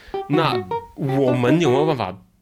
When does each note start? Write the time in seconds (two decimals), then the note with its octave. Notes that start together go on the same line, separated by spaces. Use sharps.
0.14 G4
0.33 F#4
0.52 F#4
0.71 A#4
1.09 G4
1.28 D4
1.47 D#4
1.65 F#4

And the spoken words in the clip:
那我们有没有办法